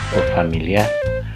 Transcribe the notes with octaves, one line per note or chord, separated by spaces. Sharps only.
C5
D5
C5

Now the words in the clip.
o familiar?